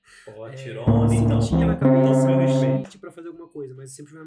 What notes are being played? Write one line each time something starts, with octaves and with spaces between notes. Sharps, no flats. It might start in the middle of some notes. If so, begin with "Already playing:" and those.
C#2 A2 A#3
C#2 E3 C4
C#3 C4